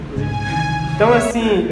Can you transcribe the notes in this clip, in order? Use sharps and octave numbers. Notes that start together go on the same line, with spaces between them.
G#2 G#3 G#5
C3 D#3 E3
C#5 E5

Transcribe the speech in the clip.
inclusive. Então, assim,